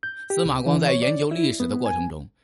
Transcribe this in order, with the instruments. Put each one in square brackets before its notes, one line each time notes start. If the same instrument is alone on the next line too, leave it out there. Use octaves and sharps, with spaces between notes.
[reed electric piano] G6
G4
C2
E3
C#5
D5
E4
B3
G#5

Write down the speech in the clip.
司马光在研究历史的过程中。